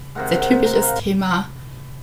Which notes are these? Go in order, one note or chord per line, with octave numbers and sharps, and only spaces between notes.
C3 D#3 G#3 F#5
F#5
A#5
F5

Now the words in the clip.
sehr typisch ist, Thema